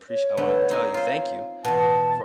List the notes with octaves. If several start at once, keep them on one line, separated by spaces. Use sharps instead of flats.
C#5
D3 A3 B3
C4 D#4 G#5
F4 C5
E2 B2 A5